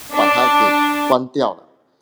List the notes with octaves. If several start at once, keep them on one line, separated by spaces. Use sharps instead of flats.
D4